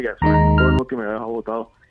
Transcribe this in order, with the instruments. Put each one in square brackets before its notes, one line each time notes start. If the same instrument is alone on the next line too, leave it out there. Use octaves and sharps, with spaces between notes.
[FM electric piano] D#2 D#3 G#3 D#4 A#5
A#5
F6